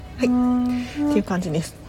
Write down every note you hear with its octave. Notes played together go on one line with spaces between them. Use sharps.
B3
D4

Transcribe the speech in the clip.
い。っていう感じです。